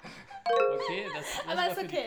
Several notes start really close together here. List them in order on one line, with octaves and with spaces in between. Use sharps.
F5 A#4 C#6 C5 G#4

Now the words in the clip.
Okay, das, das Aber ist okay.